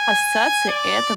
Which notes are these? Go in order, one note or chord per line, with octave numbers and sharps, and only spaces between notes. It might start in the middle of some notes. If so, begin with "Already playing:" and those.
Already playing: G#5
D5